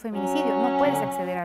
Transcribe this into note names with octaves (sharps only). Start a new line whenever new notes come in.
F#3 C#4